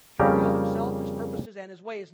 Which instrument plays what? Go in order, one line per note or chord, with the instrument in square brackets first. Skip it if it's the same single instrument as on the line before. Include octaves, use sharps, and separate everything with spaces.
[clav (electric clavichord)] F2 C#3 G3 A#3 G4 A#5